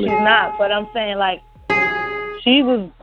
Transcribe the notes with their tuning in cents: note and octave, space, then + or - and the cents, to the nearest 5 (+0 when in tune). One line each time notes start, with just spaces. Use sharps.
G#4 +40
G#4 +0